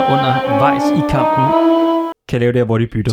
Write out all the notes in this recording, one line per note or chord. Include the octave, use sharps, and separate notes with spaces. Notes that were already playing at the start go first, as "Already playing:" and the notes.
Already playing: C4
C#4
D4
D#4
E4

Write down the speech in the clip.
undervejs i kampen, kan lave det, hvor de bytter.